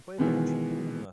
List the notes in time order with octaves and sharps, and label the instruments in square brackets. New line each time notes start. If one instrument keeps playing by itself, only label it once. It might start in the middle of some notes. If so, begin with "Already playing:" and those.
[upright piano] B2 D#3 E3 G#3 B3